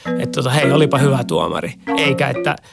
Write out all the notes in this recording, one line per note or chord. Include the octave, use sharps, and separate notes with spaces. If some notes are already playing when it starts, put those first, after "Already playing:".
F3 B3 B4
F#3 C#4 F4 G4 A#4 C#5
F#3 A3 C4
C#4 A#4 F5 F#5 A5 C#6
F3 C5
F4 C#5